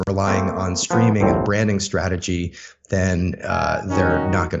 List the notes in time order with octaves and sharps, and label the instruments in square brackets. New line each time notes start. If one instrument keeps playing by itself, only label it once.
[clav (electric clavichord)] A3 A#3 C4
F3 B3
G1 C2 A2 C4
[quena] G#5
[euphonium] D#3 [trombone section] C#4 [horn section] D#4 F#4 [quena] D#5